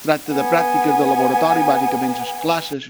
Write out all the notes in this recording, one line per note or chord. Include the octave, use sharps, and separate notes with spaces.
B3 G#5